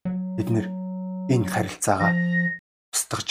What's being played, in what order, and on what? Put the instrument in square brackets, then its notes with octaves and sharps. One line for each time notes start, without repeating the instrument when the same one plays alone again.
[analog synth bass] F#3
[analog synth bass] F3 [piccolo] A#6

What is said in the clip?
бид нэр энэ харилцаагаа устгаж